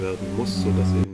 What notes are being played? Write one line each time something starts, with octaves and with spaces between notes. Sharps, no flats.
G3
F#2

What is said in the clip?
werden muss, sodass eben